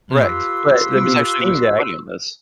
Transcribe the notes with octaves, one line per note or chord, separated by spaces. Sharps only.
F4 G4 B4 C6 E6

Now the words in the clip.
Right. But I Steam mean, is the actually Steam Deck, money on this.